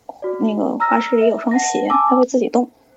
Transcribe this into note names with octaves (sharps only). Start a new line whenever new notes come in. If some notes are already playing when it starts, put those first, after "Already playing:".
F#4 D5
A#5 E6 F6 A#6
E5
F#5 A5 A#6
G#5 A5 D6 E6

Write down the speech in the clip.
那个画室里有双鞋，它会自己动。